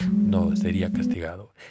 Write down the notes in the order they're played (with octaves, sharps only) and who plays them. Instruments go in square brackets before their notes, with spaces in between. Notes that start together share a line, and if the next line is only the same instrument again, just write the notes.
[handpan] F#3
G#3
B3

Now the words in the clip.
No sería castigado.